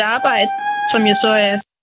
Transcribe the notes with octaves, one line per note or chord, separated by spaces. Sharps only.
G5
G#5
G5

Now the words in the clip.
arbejde, som jeg så er,